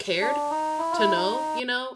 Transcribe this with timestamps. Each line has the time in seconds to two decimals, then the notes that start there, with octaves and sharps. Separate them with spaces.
0.21 D4
0.51 D#4
0.79 E4
0.92 F4
0.97 E4
1.16 D#4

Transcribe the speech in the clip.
cared to know, you know?